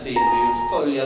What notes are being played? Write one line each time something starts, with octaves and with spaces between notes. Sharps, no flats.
A#5
G#5
D#6
A#5